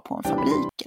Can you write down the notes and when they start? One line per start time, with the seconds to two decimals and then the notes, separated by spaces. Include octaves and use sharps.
0.25 C3 E3 G3 D4 G5
0.38 B5
0.51 C6